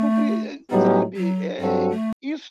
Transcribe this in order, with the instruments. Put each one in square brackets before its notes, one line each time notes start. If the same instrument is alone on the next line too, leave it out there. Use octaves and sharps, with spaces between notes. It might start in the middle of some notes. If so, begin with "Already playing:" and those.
Already playing: [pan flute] A3
[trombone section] A2 F#3 B3 D#4 G4 [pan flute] G3
[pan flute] F#3
[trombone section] G2 F#3 C4 F#4 A4 [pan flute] G3
[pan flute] A3